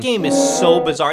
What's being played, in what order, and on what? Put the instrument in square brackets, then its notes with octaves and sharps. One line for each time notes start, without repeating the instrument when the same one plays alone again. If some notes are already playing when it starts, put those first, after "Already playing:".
[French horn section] F2 D#3 C#4
B3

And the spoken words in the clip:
game is so bizarre.